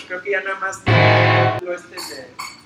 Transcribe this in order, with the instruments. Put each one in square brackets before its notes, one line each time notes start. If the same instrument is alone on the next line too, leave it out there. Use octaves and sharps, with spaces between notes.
[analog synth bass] A2 [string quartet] D#3 G#3 C4 [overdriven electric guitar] F3 E4 [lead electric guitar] F#4